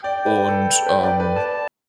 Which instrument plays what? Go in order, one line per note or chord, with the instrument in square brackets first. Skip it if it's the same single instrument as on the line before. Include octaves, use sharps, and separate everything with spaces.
[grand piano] D5 [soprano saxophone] G5
[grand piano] B4
A4
B4
D5
B4
[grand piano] D5 [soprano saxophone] A5